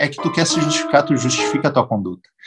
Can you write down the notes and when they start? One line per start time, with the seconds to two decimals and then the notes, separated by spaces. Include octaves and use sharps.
0.18 D5 B5 C6
0.50 D#4 E4
1.38 G#4 A#4 A5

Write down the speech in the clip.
É que tu quer se justificar, tu justifica a tua conduta.